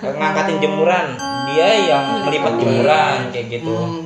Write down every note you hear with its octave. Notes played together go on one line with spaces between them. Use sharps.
G3
C#4 G6
A#2